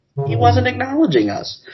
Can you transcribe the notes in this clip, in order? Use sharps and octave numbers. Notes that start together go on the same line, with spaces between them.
C#3
A2
G2